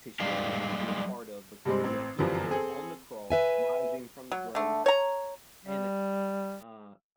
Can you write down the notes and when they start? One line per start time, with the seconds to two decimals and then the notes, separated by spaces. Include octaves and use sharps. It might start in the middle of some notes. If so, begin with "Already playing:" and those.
0.20 G3 G#3 G4 F5
1.65 G2 C3 G3 G#3 C4
1.84 A1 C4
2.18 G1 F#2 E3 F3 G3
2.49 C4 G#4 A4
3.30 B4 E5 G#5
4.32 F#3
4.55 D3 A3
4.86 C#5 A#5
5.65 G3